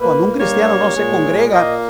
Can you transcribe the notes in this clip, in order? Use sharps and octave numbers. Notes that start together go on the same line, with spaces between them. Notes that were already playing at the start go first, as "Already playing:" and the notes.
Already playing: A#2 A#3 B4
G2 G3 A#3 C#5
A#2 G#3
A#2 A#3 D#5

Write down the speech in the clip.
Cuando un cristiano no se congrega,